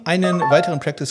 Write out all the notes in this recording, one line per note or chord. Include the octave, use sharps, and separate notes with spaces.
D#5
C#6
A5
F5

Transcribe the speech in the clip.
einen weiteren Practice